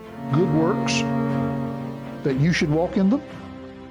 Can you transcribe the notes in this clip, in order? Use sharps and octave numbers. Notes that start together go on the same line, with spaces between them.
C#3 A#3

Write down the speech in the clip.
good works, that you should walk in them.